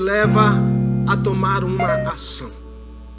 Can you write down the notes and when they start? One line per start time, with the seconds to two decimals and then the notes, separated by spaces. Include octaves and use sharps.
0.23 C3 G3 A#3 F4
1.80 F5
1.88 D#5